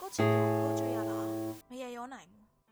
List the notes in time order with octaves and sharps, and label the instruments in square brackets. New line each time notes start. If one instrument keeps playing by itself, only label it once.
[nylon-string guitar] A2 G#4